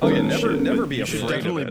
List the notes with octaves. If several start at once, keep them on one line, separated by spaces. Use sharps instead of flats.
D#3 G3 B3 C#4 A4 A#4